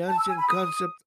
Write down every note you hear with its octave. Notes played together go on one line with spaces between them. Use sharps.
A5
E6
G#5
B5
D#6